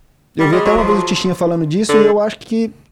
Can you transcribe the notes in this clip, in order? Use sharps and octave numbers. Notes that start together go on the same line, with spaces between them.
G3
G#3
F#3
F3
D3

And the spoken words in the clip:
eu vi até uma vez o Tichinha falando disso e eu acho que